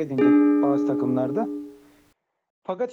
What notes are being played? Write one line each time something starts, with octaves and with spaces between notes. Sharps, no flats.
D4 G#4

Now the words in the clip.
edinecek bazı takımlarda. Fakat